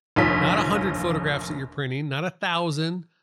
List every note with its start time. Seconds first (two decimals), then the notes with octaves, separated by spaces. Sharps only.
0.16 F1 A#1 D#2 F3 C#5 B6